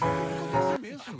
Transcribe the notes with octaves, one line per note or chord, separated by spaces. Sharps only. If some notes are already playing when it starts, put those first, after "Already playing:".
C#3 E3 B5
C#3 F#3 A#5